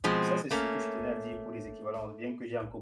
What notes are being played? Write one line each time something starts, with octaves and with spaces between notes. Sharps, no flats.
B2 F3 G#3 C4
A3 A#3 C#4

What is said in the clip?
ça, c'est ce que je tenais à dire pour les équivalences, bien que j'ai encore